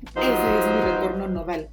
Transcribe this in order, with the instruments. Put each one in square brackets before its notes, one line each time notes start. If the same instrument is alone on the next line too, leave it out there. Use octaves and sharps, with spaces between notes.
[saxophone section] F3 F#3 B3 D#4 G4 C5